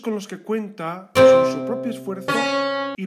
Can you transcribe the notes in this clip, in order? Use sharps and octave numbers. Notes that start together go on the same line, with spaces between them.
C3 C4 D5
C#4